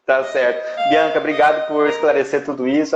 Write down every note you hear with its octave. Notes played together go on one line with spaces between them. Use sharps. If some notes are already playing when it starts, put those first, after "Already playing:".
D#5
F5
D#5
A#4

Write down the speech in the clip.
tá certo. Bianca, obrigado por esclarecer tudo isso.